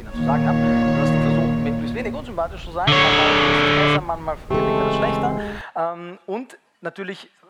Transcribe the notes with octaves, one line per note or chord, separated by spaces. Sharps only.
A#2 D#3 A#3 C#5
D3 C#5
C#3 E3 G#3 A3 C4 G4 A4